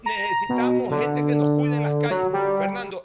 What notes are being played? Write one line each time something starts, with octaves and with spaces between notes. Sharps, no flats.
A#5
B2
D3
F#3
G3